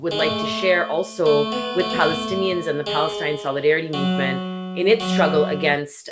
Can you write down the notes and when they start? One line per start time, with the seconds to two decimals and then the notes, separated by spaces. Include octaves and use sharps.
0.11 G#3
0.19 A3
1.26 A3
1.52 B3
1.80 A3
1.90 B3
2.01 A3
2.86 G#3
3.93 F#3
5.00 F#3